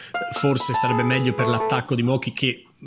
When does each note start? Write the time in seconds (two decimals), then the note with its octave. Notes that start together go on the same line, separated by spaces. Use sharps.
0.14 F5
0.36 E6
0.60 B5
0.74 A5
0.89 G#4
1.13 B4
1.39 A3
1.60 A4